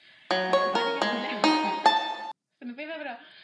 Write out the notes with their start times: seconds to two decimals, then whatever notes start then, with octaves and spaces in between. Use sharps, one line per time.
0.31 F#3
0.53 C#5
0.75 A#4
1.02 G#3
1.44 D#4
1.86 A5